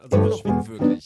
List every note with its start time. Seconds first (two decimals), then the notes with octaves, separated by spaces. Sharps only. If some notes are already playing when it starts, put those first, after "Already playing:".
0.12 G2 D3 F3 A3 B4 C#5
0.45 E2 B2 G#3
0.79 D#3 F#3 B3 D4